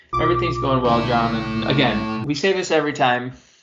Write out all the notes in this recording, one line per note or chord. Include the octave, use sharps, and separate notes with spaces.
B1 F4 B5 D6
A2 D3 E4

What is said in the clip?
everything's going well, John. And again, we say this every time